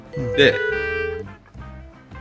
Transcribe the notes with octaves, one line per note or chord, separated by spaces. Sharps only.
B4
G4
G#4 A4 B4
G4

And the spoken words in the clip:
うんで、